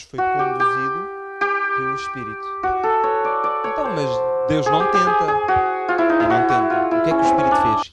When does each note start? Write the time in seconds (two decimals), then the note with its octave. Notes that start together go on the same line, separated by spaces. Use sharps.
0.18 F#4
0.39 G4
0.60 G4
1.41 G4
2.63 F#4
2.83 A4
3.04 C#5
3.24 D5
3.44 D5
3.64 C#5
3.85 C5
4.66 G#4
4.80 G4
4.94 G4
5.07 G#4
5.28 G#4
5.48 F#4
5.88 F4
5.98 E4
6.09 D#4
6.20 E4
6.30 F#4
6.50 F#4
6.70 F4
6.91 E4
7.11 C#4
7.24 C4
7.38 C#4
7.51 D4